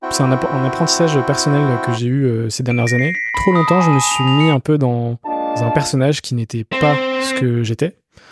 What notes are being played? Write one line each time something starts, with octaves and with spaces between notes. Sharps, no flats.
C4 E4 F#4 G5
D7
A#6
C7
B6
B5
D#6
A5
G#5
D#7
F7
F7
C#7
G#3 A#3 D4 F4 D#5 A5
C4